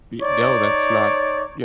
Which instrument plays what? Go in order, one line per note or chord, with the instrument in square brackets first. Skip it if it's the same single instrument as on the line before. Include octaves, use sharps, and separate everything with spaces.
[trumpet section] D#4 C#5 D5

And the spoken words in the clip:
no that's not you